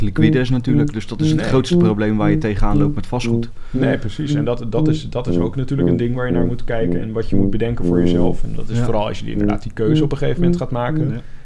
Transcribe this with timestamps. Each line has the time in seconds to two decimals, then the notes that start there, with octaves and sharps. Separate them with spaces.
0.17 D#3
0.69 D3
1.19 D#3
1.71 F3
2.22 D#3
2.72 D3
3.24 A#2
3.75 C3
4.26 D3
4.77 D#3
5.28 F2
5.78 F2
6.30 F2
6.81 F2
7.32 G2
7.83 F2
9.36 G#2
9.87 D#3
10.38 F3
10.89 D#3